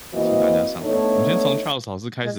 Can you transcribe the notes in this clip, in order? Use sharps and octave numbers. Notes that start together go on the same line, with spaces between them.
E3 A#3 C4 F#4 D#5
A3 B3 D4 D#4 A4 C#5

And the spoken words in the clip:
邀请大家上来。我们先从 Charles 老师开始。